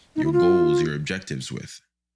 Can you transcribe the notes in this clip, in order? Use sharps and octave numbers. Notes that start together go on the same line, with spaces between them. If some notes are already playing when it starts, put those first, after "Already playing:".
D#4
E4
F4